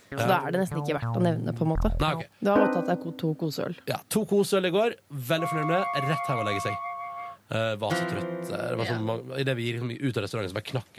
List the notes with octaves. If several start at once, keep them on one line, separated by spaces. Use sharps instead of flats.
C#3
D3
A#2
E1
E3
C4 D4 D#4 B4
F5 C#6 D6
E3 F3 C4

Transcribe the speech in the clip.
Så Ja. da er det nesten ikke verdt å nevne, på en måte. Nei, ok. Det var bare tatt deg to koseøl. Ja, To koseøl i går. Veldig fornøyd med det. Rett hjem og legge seg. Uh, var så trøtt. Eh, Det var sånn, I det vi gikk liksom ut av restauranten, så bare knakk